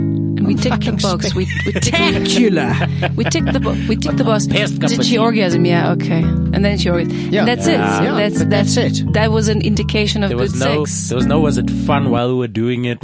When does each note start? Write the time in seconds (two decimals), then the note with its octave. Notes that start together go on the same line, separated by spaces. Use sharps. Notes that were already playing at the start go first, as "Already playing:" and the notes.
Already playing: G#2 D#3 G#3 C#4 E4
0.56 E2 C3 D#3 G#3
1.27 F2 C#3 F#3
1.97 F#3 A#3 D#4 G4
2.69 F#2 C#3 F3
3.39 D2 C#3 F#3 A3 C#4
4.10 C#3 E3 G#3 C#4
4.81 D3 G3 A#3 C#4
5.52 C3 E3 A3 D4 G4
6.23 D#2 C#3 E3 G3 B3
6.94 C#3 F#3 A3 D4 F4
7.64 E3 G3 C4 E4 A4
8.35 G#2 D#3 G#3 C4
9.06 F2 C3 D#3
9.77 D#2 D3 G3
10.48 G2 E3 G3
11.19 C2 B2 G3 A#3 C#4
11.90 A2 F3 A3 C#4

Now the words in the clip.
And we I'm the fucking box. We, we ticked spectacular. we ticked the bo- we ticked the box. Did she orgasm? Yeah, okay. And then she orgasmed. Yeah. And that's it. Yeah. Yeah, that's, but that's it. That was an indication of There was good no, sex. there was no, was it fun while we were doing it?